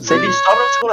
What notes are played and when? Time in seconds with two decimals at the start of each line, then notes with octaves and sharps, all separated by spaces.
0.09 C#5
0.17 D5
0.26 C#5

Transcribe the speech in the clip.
Se ele vezes. sobra no segundo